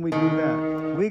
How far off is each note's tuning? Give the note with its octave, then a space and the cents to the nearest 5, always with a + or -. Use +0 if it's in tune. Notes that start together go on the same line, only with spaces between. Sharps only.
D#3 +15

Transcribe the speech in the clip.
we do that? We